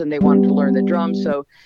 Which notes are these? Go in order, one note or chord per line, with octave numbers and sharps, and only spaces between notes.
G3 B3